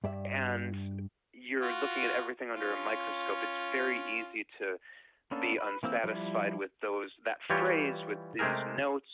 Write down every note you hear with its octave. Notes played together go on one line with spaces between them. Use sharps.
G2 D5 E5
F4 F#4
C#4 F4
A#3 B3 C#4 D4 A4
B4
E3 A#3 C4 E6
F3 G3 E4
E3 G3 F4 G4 C#5
C3 G#3 A3 G4 G#4 A#4